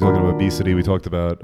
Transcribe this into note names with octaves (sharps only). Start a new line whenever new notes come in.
D#1 D#2 D4 F#4 A#4 B5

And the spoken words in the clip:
talked about obesity. We talked about